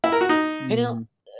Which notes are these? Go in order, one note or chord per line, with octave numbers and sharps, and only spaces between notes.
E4
A#4
F#4
D#4